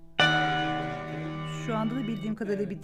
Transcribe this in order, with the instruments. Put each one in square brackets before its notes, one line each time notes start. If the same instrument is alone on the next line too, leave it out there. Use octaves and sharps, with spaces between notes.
[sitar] D#2 D5 [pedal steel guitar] F#5